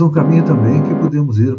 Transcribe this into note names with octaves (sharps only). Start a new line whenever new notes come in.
G3 G#3 B3 C#4 F4